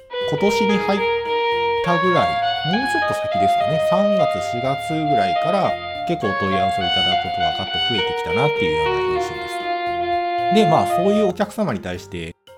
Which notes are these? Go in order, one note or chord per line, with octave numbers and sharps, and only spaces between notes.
B4
A#4
G#4
A#4
A#4
C#5
F5
F#5
G#5
D#5
F5
D#5
F5
F5
D#5
F5
C#5
F5
F#5
F5
F#5
F#5
A#4
A#4
A#4
F#4
F4
F4
D#5